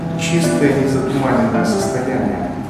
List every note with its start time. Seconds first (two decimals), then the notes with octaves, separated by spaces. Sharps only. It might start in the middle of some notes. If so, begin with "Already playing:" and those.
Already playing: E3
0.43 B3 D4
1.54 F3 D4 F4
1.67 A3
1.73 G3
1.81 E4 G4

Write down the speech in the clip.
чистое, незатуманенное состояние,